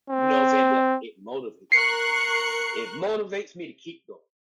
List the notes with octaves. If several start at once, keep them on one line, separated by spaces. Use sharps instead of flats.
C4
A#4 C#6 F#6 C7 C#7